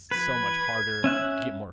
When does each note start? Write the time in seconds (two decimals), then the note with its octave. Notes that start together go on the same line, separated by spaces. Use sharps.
0.11 B4 G#6
1.04 C#4 E5 F#6